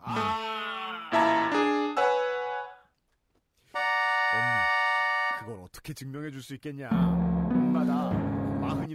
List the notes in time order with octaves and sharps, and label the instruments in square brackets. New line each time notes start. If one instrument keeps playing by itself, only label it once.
[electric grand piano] A3
A1 A#2 E4 E5 A5 A#5
D4 G#4
B4 C#5 F#5 G#5 E6
[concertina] D5 F#5 A#5
[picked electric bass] C#2 F3 A3
F#3 B3
G#1 D#2 G#2 C#3